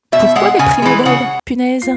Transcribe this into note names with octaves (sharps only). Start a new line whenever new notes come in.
B2 E5
G#3 F#5
C#3 G#5
E3 G#3
C#3 F#5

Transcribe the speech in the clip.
pourquoi des prix Nobel, punaises